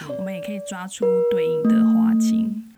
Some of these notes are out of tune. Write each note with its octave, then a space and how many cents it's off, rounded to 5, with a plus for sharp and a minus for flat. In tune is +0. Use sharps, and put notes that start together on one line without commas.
D5 -30
A#4 +40
A3 +30